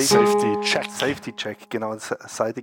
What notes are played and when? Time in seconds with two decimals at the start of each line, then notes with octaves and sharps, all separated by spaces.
0.11 G#3 G#4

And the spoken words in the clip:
Safety Check. Safety Check, genau, Seite